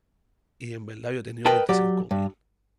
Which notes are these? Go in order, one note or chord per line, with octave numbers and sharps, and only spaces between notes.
A#4 B4 D#5 G5 A5
F#3 G4 D5
G2